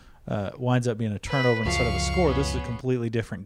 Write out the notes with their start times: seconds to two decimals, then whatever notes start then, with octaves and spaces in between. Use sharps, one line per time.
1.28 B4
1.65 C#2 F#2 F3 F5 C#6
2.26 B3 C#4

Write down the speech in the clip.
uh, winds up being a turnover instead of a score, this is a completely different